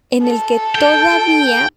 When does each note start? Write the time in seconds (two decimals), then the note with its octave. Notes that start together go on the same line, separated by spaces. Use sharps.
0.23 A4
0.75 G5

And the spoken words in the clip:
en el que todavía